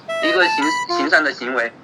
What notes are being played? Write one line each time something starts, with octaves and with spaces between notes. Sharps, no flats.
E5
D#5
A5
B5
F4